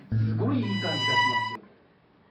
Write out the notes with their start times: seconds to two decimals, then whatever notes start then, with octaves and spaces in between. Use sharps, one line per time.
0.12 A2
0.67 B5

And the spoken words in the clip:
すごいいい感じがしますよ。